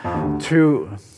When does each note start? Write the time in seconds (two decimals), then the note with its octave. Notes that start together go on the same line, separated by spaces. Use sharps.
0.04 F2 F3
0.14 D#2 D#3
0.23 D2 D3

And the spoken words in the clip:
to